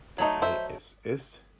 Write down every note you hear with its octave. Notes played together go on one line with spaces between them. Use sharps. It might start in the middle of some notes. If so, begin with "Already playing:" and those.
F#3 A3 D#4
C5 E5